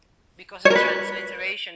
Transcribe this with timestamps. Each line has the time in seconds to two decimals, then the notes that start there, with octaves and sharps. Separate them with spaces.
0.65 C#5
0.70 A#4
0.75 B4